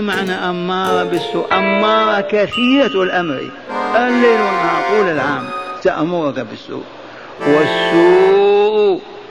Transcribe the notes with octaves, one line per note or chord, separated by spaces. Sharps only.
C#3 G#3 A#3
E5
C#4 A4 C#5 F5
F4 G#4 A#4
E4 D5
D#6 F7 F#7
D3 G#3 B3 D4 A#4 C5
C4 F4 G4 A#4 F5 F#5
D#2 A2 C#3 E3 F#3 C5
F#3 D#6
F3 A3 E4 G4 A4 D5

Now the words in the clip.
معنى أمارة بالسوء؟ أمارة كثيرة الأمر. الليل والنهار طول العام تأمرك بالسوء. والسوء